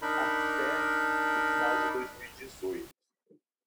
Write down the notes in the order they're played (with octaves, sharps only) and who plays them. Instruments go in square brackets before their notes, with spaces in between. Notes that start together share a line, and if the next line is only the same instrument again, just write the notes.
[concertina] D4 D#4 A#4 B5